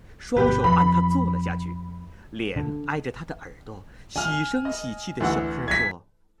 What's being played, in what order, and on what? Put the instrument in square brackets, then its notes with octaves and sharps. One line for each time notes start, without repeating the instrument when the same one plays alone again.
[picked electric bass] G1 B2 [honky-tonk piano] G4 B4
[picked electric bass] F2 [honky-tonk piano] B5
[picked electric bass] D3
[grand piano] G#5 F6
[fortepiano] D#5
D2 E3 F#5
[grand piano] G#6 B6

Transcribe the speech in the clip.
双手按他坐了下去。脸挨着他的耳朵，喜声喜气的小声说